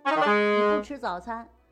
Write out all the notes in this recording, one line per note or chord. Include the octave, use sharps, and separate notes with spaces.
C#4
D#4
D#3
D4
G#3